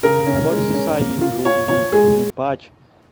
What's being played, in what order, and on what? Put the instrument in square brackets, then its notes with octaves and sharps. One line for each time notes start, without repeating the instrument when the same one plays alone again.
[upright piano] C#3 A#4
C#4
G#3
C#4
A#3
F4
F4 C#5
F3 C#5
G#3 G#4